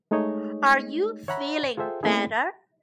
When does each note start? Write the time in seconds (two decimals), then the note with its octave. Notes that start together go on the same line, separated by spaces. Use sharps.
0.11 G#3 A3 D#4 G#4 C#5 D#5
1.28 C#5 E5 F#5 A#5 B5
1.77 F4 G#4 A4 C5 E5 G5
2.03 A3 A#3 C4 C#4 E4 G#4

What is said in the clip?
Are you feeling better?